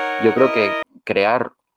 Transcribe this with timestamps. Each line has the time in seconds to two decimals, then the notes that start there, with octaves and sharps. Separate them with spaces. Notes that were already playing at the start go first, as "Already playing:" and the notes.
Already playing: D#4 A#4 C#5 F#5
0.35 E4 A#4 D#5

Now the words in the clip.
yo creo que crear